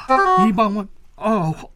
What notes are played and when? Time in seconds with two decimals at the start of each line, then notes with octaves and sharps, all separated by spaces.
0.09 C4
0.17 G4
0.25 F#4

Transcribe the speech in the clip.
이방원, 아,